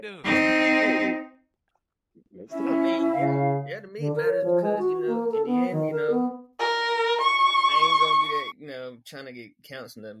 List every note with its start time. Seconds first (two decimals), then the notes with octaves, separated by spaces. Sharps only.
0.24 C4 D#4
2.52 C#4 E4 E5
3.13 C#3 F5
3.98 D3
4.15 A#4
4.28 C#5
4.43 F3
4.61 G#3
4.78 F#4
5.06 A#3
5.31 A4
5.45 B3
5.71 D#3
5.91 A#4
6.10 B3
6.60 A#4
7.21 C#6